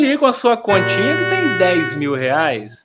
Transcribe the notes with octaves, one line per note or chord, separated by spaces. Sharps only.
A#2 G3 F#4